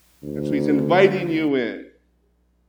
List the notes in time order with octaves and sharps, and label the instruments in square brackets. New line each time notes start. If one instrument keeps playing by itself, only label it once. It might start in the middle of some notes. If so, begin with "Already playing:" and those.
[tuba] D2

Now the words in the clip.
And so he's inviting you in.